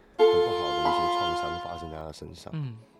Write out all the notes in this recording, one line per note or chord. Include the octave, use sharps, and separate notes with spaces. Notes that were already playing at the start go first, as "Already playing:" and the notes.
F4 A4
B5